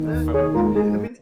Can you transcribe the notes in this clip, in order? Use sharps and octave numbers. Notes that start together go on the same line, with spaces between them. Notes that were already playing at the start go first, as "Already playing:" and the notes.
Already playing: D#3
D#2
D#3 G#4 C#5
G#2 F4 A#4
G#2 D#4 G#4